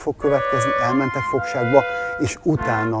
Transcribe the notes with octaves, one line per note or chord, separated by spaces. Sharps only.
B4 C#5 D5
F4 C6
B4 F5
A3 B3 F4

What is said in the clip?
fog következni, elmentek fogságba, és utána